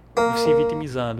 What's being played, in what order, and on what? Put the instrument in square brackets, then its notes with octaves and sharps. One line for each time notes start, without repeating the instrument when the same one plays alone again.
[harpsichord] A#3 [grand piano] A#4
[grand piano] A#4